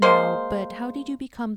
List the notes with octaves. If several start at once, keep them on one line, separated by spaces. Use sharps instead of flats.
G#3 A#3 C5